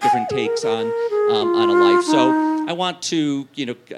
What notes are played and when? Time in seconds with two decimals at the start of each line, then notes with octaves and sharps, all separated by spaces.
0.02 G#5
0.13 F#5
0.30 G#4
0.45 A#4
0.62 A#4
0.78 A#4
1.10 G#4
1.42 F4
2.07 D#4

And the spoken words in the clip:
different takes on um, on a life. So I want to you know